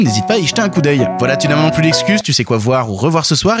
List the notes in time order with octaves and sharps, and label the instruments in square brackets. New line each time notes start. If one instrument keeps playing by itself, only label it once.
[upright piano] F#3 [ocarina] F#5
[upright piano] F#3
B2
C#4
[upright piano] F#3 [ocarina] E5
[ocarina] F#5
[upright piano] F#3 [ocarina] E5
[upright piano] B2
B2
B4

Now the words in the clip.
N'hésite pas à y jeter un coup d'œil. Voilà, tu n'as maintenant plus d'excuses, tu sais quoi voir ou revoir ce soir.